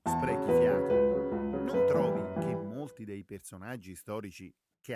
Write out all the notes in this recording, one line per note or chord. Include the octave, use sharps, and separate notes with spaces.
E2 A5
C#3 F#3
E2 B4
C#3 F#3
C#2 B4
C#3 F#3
C#2
C#3 F#3
F#2 B4
E3 G3
F#2
E3 G3